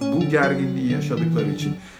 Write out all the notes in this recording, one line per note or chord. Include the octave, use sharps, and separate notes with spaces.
C#4
D3
F#3
D3
E3
D3
D3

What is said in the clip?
Bu gerginliği yaşadıkları için